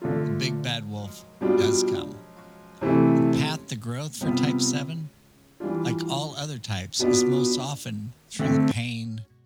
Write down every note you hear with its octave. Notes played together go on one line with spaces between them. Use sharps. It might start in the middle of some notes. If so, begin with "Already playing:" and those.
D3 A3 D4 F4
B2 G3 D4 F4
C3 E3 A3
C3 G3 B3 F4
E3 G3 D4 F4
B2 B3 D4 F4
D3 A3 C4